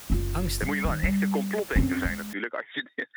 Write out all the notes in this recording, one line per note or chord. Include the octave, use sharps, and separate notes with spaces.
F#1 F4
G3
D#3 D#4
G3
F#2 C4
G#3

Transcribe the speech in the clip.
Angst. Dan moet je wel een echte complotdenker zijn natuurlijk, als je,